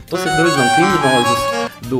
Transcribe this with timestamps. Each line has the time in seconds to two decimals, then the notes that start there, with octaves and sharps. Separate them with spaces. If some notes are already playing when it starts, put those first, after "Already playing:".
0.14 F#3
0.26 F#5
0.44 C#5
0.56 G5
0.81 D3
1.01 G#5
1.24 C#5
1.36 C#5
1.51 A#3